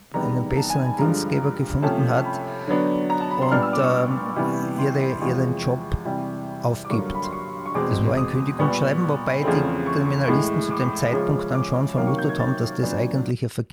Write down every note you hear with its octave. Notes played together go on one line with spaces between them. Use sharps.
E2 C3 D#3 G3 B3 A#5
A5
G#5
G2 D3 F3 G#3 A#5
C3 F3 A3 C#4 A5
B5
D3 F#3 B3 D4
A#5
A5
B5
C6
A#2 G3 B3 D4 F6
E6
D6
C#6
C3 E3 G3 B3
C6
E2 C3 F3 G#3 C#6
C3 E3 G3
D6
G2 D3 F#3 A#3 C#6
B5
C6
C#6
C#6
E2 B2 G#3 C4 D6
D#6
A#2 G3 B3 C#6
E2 C#3 F3 A3 C4
C#6
A2 E3 G#3
D6
C#3 F3 G#3 C#4
D6
C3 D#3 F#3 A#3 D6
C#6
G6
G#6
A6
A#2 F#3 B3 D4